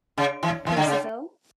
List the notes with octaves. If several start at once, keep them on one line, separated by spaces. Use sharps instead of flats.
C#3
E3
E3
D3
C#3